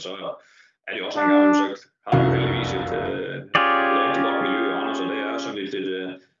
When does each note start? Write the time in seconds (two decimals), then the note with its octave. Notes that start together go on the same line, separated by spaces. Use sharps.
1.16 D4
2.12 F1 C2 F#2 E4 F#4 F5
3.55 C#4 F4 G4 G#4 D5